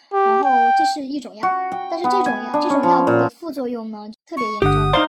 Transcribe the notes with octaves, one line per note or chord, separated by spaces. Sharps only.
G4
G5
F#4
G5
B3
G#5
D4
C#4
F3
A#2
C#6
G1 D3 G4 F#5 D#6
D#4 C5 D5 F5 A#5 C6